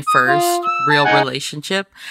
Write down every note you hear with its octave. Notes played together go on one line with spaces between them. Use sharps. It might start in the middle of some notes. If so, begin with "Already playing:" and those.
D#6
F4
E6
A5
D#4 F#5 G#5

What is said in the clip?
first real relationship,